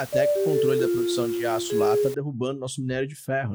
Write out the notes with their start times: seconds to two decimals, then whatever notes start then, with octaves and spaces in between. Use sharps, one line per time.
0.13 D5
0.35 G4
0.52 A4
0.79 F4
1.70 G#4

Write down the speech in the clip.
Até que o controle da produção de aço lá tá derrubando nosso minério de ferro,